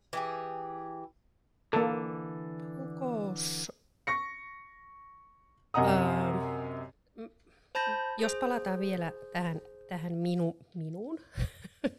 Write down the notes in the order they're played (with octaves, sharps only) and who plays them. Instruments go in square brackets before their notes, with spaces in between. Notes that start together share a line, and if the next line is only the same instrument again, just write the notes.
[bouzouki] E3 G4 G#4
[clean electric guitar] D3 E3 [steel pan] A#3 A4
[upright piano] C#6 A#6 C#7
F#2 C3 D#5 F#5 A#5 D#6
[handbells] C5 A5 B5 G6 A#6
G#4 C5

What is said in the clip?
Rukous. Jos palataan vielä tähän, tähän minu, minuun,